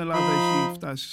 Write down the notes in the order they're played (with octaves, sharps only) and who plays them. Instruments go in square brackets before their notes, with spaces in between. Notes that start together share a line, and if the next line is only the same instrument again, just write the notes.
[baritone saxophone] F3 [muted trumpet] D#4 [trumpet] B5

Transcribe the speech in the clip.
Ελλάδα έχει φτάσει